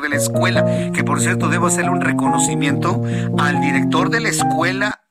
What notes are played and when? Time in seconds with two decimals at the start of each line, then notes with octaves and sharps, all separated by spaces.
0.12 A#2 C#5
0.34 A#2 D#5
0.55 F3 D#5
0.76 F3
0.98 A#2
1.19 A#2
1.41 F3
1.63 F3
1.83 C3 F5
2.05 C3
2.26 D#3 G#5
2.47 D#3
2.69 A#2
2.90 A#2
3.12 F3
3.33 F3
3.54 C3 G#5
3.75 C3
3.98 D#3
4.19 D#3
4.39 C3 G5
4.62 C3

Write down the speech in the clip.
de la escuela, que por cierto debo hacerle un reconocimiento al director de la escuela